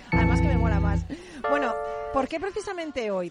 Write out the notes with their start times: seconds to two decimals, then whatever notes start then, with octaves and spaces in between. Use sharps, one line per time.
0.12 A#1 F2 E3 A5 C#7
1.44 A4 D5 F5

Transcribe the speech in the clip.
Además que me mola más. Bueno, ¿por qué precisamente hoy?